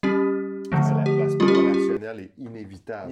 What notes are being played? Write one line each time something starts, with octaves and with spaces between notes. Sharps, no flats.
G3 C#4 G4
D3 F3 A3
G4
G3 C#4 F4
G4
F4
G4